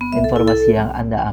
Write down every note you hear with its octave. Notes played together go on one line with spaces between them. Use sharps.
B3
E5
A4
E4
A4